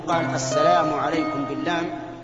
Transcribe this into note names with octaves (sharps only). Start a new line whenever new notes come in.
C3
D#5
D#4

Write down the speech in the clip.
قال السلام عليكم باللام